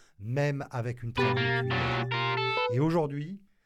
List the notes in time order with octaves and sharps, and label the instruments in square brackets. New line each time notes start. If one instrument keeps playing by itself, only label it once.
[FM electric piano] B2 G4 A6 [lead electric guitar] A#3 B4
[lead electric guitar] A#3
A#2 F#3
F4 A#4
A4
[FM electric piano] B4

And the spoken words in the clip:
même avec une très longue cuillère. Et aujourd'hui,